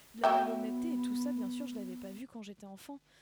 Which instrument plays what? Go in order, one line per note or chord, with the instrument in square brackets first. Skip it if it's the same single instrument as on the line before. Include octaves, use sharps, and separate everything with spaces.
[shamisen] F#3 E5 G5 [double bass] B3